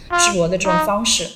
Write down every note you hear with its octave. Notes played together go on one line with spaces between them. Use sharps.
F4
D#4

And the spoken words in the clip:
制罗的这种方式。